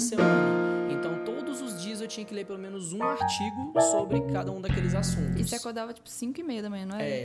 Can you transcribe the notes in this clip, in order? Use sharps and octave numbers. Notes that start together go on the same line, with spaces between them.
F3 A#3 D#4 F4
A#4 D#5 A5 B5 C#6 D#6
F#2 G5 G#5 A#5
E4 A#4 D5 E5 G#5 A5
C#2 C3 C#4 A#4
F1 F#2 C3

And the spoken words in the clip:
semana. Então, todos os dias eu tinha que ler pelo menos um artigo sobre cada um daqueles assuntos. E você acordava tipo 5 e meia da manhã, não é?